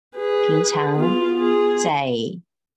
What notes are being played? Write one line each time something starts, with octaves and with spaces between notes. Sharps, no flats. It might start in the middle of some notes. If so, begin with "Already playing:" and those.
G#4 B4
B3 F4
G#4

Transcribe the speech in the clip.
平常在